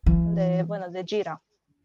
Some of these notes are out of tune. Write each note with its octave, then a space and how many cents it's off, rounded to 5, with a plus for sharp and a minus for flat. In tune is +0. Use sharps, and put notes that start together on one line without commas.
E3 +40